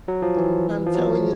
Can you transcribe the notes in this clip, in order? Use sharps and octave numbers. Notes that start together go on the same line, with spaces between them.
F#3
F3
E3
F3
F#3